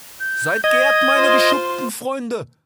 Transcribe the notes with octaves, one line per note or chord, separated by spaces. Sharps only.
G6
D#5 G#6
F4 C5